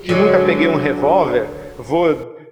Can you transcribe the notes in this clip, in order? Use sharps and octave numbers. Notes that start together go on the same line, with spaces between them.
D3 F#3 G#3